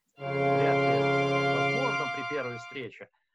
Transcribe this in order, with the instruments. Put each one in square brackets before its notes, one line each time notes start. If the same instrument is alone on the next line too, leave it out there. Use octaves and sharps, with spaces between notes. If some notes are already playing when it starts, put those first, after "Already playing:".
[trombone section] F2 C#3 [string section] F5 C6 D6